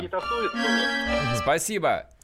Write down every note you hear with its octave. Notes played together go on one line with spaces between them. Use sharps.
D5 F6
A#3 C#4 G6 G#6 B6
D5 G5 E6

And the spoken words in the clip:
перетасует, то нет. Спасибо.